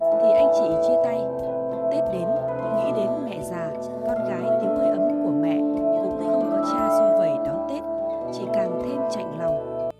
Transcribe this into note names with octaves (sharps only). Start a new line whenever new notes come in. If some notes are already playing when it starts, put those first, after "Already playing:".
Already playing: E3 G4 A4
A2 B4
E3 G3
A2
E3 G3
C3
F3 A3
C3 B4
F3 A3
C3 G4
F3 A3
C3
B4
F3 A3 C5
E5
B2 D5
A3
B2
A3
B2
A3
B2 F5
A3
D3 E5
F3 A3
D3 D5
F3 A3
D3
F3 A3
D3 C5
F3 A3
A2 D5
E5
G3 F5
E5
A2 F5
G3
A2 E5
G3
A2
G3
B2
A3
B2 D5
C5
A3
B4
B2 G4
A3
B2 E4